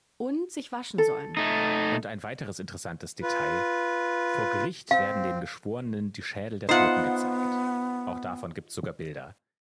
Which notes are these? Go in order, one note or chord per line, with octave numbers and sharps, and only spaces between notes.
A4
A3 D#4
F4 B4
C4 F5
B3 D#4 F4 C5 E5 F#5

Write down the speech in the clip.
und sich waschen sollen? Und ein weiteres interessantes Detail. Vor Gericht werden den Geschworenen die Schädel der Toten gezeigt. Auch davon gibt es sogar Bilder.